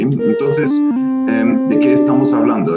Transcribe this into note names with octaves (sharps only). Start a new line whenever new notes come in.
A#4
A#4
C4
D4
A#3
C4
D4